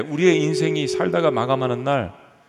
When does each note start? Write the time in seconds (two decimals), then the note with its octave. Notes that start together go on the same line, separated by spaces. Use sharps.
0.21 F#4 G#4